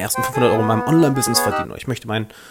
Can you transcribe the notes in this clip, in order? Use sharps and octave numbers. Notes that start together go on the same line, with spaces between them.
C5 G5
G#4 A4 D#6
B3
G#4
B3 G#4 C#5
D#4 G4 E6 F#6